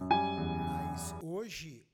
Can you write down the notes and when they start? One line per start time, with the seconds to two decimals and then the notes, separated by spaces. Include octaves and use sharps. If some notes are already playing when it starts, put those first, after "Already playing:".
Already playing: F#2
0.10 G3 G#5
0.37 E2